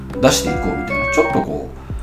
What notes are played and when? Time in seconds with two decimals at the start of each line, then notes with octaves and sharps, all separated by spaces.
0.15 C#4 B4
0.46 F4 D5 F5 F#5
0.90 C#5 D5 C#6
1.08 G6
1.25 G5 A#5